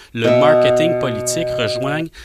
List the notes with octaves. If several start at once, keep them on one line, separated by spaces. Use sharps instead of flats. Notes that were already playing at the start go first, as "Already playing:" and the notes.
B2 E5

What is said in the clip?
le marketing politique rejoigne